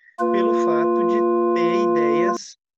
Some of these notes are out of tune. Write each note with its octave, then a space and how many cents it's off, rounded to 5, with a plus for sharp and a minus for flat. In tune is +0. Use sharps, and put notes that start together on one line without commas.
A#3 -20 F4 +0 B4 -5